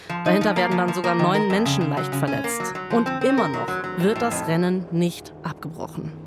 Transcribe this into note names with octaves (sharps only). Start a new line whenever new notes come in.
F3
D#4
F3
A#3
F3
F3
A#3
D#3
A#4
F2
C#3
C#3
F#3
C#3
C#4
A#3
F#3
F#3
F3
C4
C4
A#4
F#3
F#3
F#3
A2
A2
F2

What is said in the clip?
Dahinter werden dann sogar neun Menschen leicht verletzt. Und immer noch wird das Rennen nicht abgebrochen.